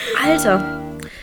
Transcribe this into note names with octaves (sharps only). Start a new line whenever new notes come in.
D#2 D4 E4 G5 F6